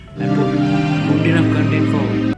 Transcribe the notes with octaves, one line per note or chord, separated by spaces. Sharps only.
C3 D#3 G3 D4 F5
G5
A2 G3 C4 D#4
D#6
A2 G3 C4 D#4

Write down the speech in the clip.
and put good enough content for